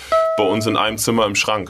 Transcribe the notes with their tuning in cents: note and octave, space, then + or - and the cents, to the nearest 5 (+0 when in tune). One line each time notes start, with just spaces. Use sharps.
E5 -30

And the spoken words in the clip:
bei uns in einem Zimmer im Schrank.